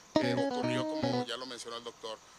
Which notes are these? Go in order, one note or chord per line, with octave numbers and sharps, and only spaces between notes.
D#4
B2 C#4
C#4
B3
B2 D#4
B2 C#4
B3